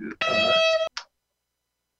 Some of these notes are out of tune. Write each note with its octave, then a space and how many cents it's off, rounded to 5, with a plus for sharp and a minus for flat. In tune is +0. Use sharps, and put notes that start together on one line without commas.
E5 -25